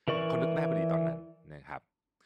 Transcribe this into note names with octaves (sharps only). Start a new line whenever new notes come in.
E3 A#4 D5 C#6